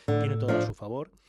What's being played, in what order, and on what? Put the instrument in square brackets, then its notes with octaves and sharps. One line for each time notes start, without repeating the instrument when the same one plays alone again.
[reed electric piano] A2 [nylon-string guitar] D3
[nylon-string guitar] F3 A3 D4